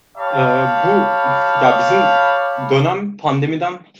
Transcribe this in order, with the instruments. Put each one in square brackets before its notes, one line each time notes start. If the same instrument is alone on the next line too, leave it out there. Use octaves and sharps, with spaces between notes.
[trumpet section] G4 C#5 F5 A5 B5